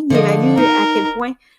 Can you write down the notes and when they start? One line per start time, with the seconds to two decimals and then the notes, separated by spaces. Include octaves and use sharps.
0.10 D3 F3 D#5
0.57 D#4 A#4